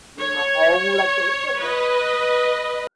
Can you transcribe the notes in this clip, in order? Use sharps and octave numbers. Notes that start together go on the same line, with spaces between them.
C#5
B4 D#5